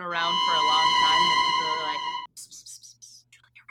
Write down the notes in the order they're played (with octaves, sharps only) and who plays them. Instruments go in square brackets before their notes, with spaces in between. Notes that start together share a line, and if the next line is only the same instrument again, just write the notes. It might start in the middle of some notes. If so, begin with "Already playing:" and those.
[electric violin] B5 C6